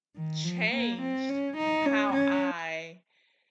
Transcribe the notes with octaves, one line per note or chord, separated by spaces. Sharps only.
D#3
F3
A#3
C4
C#4
D#4
C#4
C#4